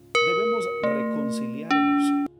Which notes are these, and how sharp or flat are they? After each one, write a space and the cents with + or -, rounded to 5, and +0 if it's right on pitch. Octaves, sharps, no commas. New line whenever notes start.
A#4 +25
A3 +35
D4 -45